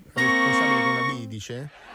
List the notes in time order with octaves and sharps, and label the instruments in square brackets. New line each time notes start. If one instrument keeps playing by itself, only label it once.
[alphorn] A#3 [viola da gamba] C4 [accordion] C#6 [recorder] A#6